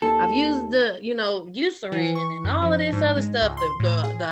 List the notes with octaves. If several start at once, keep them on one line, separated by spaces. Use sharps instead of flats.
D#2 A4
E3
C#6
F#2
F3
D4
G#2
G#3
C#2
C6
A2
G#4